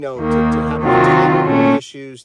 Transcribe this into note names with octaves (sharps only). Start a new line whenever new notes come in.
D#2 D#3 A#3
C3 D#3 F#3 C4 F4
A#2 A3 C#4